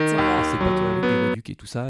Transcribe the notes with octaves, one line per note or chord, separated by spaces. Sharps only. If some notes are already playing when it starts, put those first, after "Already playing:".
Already playing: D#3
D#2
F#3
B3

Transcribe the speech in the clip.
Exactement. Et c'est pas trop avec des réducs et tout ça.